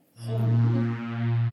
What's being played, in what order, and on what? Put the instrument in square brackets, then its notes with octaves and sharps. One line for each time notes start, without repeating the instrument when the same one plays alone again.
[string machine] A#2